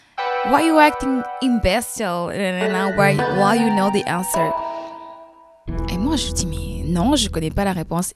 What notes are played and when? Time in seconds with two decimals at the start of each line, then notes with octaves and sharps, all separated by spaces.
0.18 B4 D5 F#5 G5 E6
2.61 A3 F#6 A#6 B6
2.99 D3
3.19 B3 G6 A6
3.56 G5 A#5
4.34 E4
5.67 D#1 B1 E2 E3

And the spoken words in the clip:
Why you acting imbecile why, why you know the answer? Et moi, je dis, mais non, je ne connais pas la réponse.